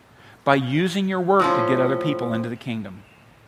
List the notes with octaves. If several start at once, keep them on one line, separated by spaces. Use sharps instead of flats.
A2 F3 C#4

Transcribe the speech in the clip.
By using your work to get other people into the kingdom